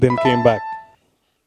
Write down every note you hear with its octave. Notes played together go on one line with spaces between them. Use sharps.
B5
E5
A5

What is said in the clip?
then came back.